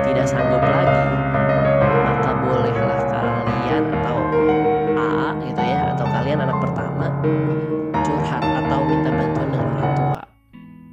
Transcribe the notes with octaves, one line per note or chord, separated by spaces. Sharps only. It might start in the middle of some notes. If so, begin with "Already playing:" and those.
Already playing: C#2 C#5
C3
C#2 D#5
F5
C#2 D#5
C#2 F5
C3
C#2
D#5
C#2
C#5
C2 C5
A4
A#4
A#2 A#4
A4
C2 A4
A4
A#2
A#4
C2 C#5
A#2
A#2 C5
C2
D#3
D#2
D#2 C5
A#4
D#3
F#5
D#3
D#3
D#3
D#3
F2 F#5
F#1
F2 A5
F2
F2 C6
F#1
F#1
D#3
D#3
D#3
D#2 A#5
D#2
D#2 A5
D#2
D#3 A5
D#2
F#1
F#1
F#1 F#5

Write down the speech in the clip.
tidak sanggup lagi, maka bolehlah kalian atau AA gitu ya atau kalian anak pertama curhat atau minta bantuan dengan orang tua.